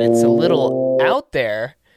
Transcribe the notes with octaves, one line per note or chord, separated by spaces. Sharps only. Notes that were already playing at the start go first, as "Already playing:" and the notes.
Already playing: A#2
C3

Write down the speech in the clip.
It's a little out there.